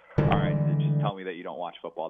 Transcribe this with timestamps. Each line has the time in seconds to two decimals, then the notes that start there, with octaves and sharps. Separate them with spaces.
0.18 D3 E3 G3 G#3